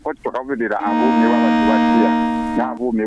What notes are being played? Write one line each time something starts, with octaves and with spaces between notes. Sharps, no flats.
A#3 D#4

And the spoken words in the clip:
ko tukabirira abumi w'abantu basiya na n'abumi